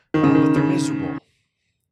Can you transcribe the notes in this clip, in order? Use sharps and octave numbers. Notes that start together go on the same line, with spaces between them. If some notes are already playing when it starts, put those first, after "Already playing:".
D#3
C#3
D#3
C#3